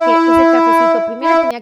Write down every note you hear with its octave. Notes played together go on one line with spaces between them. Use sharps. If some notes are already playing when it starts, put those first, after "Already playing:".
Already playing: E4
E4